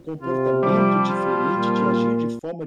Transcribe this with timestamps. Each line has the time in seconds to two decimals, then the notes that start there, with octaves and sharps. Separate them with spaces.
0.21 C3 F4
0.63 F3 G3 D6
1.07 F4
1.54 A#2